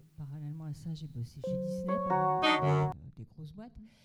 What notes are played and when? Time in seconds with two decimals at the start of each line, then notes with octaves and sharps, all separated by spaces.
1.44 F#3 C5
1.88 C#5
2.10 F#4 A#5
2.43 D4 D#4
2.62 F#2 D3